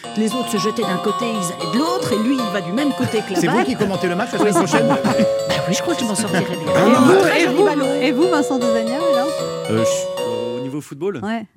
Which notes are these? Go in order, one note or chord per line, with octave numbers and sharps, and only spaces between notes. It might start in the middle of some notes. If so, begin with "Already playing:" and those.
A#2
F4
A#2
F#4
F3 G4
F#4
F3
F#4
G#2 G#4
A#4
B4
G#2
C5
F3 D5
F3
A5
F#5
A#2 G5
A#2
F3
F3
A2 F#5
D#5
A2 E5
E5
F3 D#5
A5
F3
A#5
E2 A#5
A#5
F#3
B2 G#5
A5
E2
G#5
B2 F#5
B2 F5
F#3 E5
D#5
F#3
D5
D#5
E2 E5
F#5
F#3
B5
B2 A#5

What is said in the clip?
Les autres se jetaient d'un côté, ils allaient de l'autre, et lui, il va du même côté que la C'est balle. vous qui commentez le match la semaine prochaine? Bah oui, je crois que je m'en sortirai bien. Et Ah, vous, et vous, ballon. et vous, Vincent Dezania, alors? Euh, je- euh, au niveau football, Ouais.